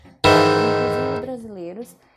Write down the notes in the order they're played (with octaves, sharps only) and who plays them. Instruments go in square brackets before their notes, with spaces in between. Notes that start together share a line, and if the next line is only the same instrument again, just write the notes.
[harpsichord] G#2 D#3 E3